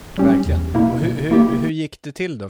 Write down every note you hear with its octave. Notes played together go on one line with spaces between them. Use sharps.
G3 C#4 G4
E2
B2 A#3 E4
B2
A#3 E4 G4